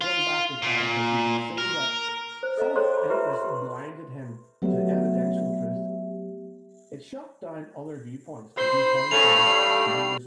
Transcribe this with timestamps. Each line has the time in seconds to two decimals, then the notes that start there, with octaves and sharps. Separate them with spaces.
0.01 F4
0.63 A#2
1.58 A#4
2.43 C5
2.57 A4 D#5 F5 A#5
2.76 G#4 A4 C5 C#5 G5 C6
2.94 A5 B5
3.09 F4 G4 B4 E5 A#5 C6
3.33 C6
4.62 F#3 A3 B3 G4 E5
8.57 C5 B5 C7
9.11 G2 A3 C#4 F7
9.45 D3 D#3 G3